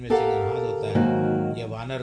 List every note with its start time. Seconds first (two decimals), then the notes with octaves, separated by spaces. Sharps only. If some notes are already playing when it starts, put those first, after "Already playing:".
0.10 G4 A4 A#4 F5 F#5
0.95 G#2 D#3 F#3 A#3 F#4